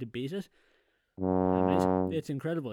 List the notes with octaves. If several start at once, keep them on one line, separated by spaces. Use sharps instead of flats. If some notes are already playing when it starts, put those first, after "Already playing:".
F#2